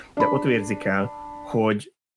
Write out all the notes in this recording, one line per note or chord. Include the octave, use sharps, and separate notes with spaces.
D4 B5